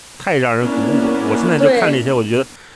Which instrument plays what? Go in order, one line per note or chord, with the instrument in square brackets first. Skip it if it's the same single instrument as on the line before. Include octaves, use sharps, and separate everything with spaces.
[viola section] A#3 B3 C#4 D4 E4